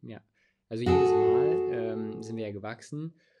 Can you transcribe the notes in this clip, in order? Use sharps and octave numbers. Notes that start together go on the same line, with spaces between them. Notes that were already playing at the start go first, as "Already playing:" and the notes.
F#4 G#4 A4